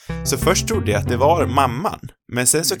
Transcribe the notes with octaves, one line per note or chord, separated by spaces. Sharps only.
C2 E3
C3
C2 A3
C3
F#2 A#3
C#3
F#2 B3
C#3
F#2 C4
C#3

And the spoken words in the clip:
Så först trodde jag att det var mamman, men sen så Mm.